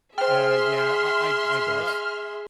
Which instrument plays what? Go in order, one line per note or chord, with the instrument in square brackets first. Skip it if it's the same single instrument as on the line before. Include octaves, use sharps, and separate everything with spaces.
[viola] G#4 [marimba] C5 G5 [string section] E5 C6 [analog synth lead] F6